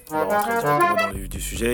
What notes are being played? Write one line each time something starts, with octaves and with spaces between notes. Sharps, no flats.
D#3
G#3
A#3
D3
F4
E5